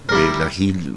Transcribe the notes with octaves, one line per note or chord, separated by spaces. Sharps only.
G3 E4 A#4